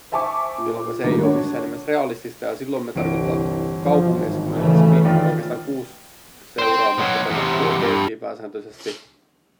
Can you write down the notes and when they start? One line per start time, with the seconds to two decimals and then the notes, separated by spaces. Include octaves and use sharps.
0.12 C5 E5 G#5 A5 C#6 D6
0.58 A#2
1.04 G#2 D3 D#3 G3 A3 A#3
1.23 D4 F#4 C#5
2.96 G1 C2 E3 D7
3.85 F3
4.16 G#1
4.54 C#3 E3 A3
5.05 D#3 F4 D5
6.59 C5 G5
6.98 B2 F#3
7.30 E2 C3
7.80 G2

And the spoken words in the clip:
jolloin se ei ole missään nimessä realistista. Ja silloin me tarkoittaa, että kaupungeissa, kun meillä on tässä vi- oikeastaan kuusi seuraa, mitkä tänne tuo poikia pääsääntöisesti,